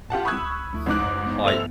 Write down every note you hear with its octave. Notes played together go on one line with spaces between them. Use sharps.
F4 G4 F#5 A5
B5 C#6 D#6 E6 F#6 G#6
A1 G#2 D#4 D6 F#6
F1 A3 C5 E6 F7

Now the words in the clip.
はい。